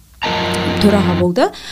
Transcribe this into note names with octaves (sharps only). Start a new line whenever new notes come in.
F#2 F3 A#4 D#5 A5 A#5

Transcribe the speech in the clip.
төраға болды?